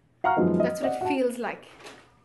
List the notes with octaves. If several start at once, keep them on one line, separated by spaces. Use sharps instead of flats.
F5 F#5 A#5 C#6 F6
F#2 D#3 F3 F#3 G#3 B3
D#5
D5 D#5 F#5
F#4 A5